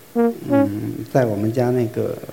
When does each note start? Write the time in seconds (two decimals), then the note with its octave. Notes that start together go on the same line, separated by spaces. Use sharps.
0.16 A#3
0.51 C#4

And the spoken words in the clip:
嗯，在我们家那个